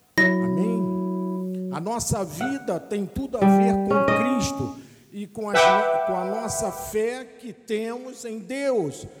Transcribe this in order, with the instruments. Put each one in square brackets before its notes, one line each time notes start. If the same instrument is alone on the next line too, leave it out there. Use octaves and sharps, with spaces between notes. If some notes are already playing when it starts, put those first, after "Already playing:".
[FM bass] F#3 [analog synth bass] E4 [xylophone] A#6
[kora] F#5
G3
C#4
D#5
[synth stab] B4 E5 F#5 G5 D6